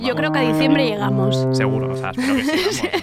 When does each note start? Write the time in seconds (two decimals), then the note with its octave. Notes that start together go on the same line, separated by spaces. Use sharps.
0.11 D#3
0.97 C3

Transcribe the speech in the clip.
Yo creo que a diciembre llegamos. Seguro, o sea, espero que sí, vamos.